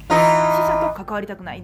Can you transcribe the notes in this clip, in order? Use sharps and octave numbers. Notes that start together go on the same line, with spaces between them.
E3 D#4 F4